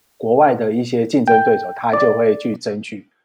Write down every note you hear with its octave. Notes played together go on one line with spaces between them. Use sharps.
G5
D5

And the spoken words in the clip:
国外的一些竞争对手他就会去争取